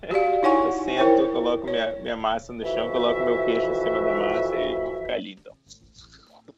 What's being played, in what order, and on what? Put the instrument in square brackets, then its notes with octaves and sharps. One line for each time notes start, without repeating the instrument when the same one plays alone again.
[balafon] F#4 G4 D5 F5
D#4 E4 C#5 F#5 G#5 C#6
E4 A#4 C5 C#5 G5
C#5
[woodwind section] F2 E3 F#4 E5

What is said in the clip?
eu sento, coloco minha, minha massa no chão, coloco meu queixo em cima da massa e vou ficar ali então.